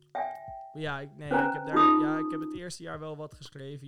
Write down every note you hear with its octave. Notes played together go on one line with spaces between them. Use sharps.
E5 G5 G#5
C#4 B4 C5 G#5 A#5
D#4 F4 G#4 D#6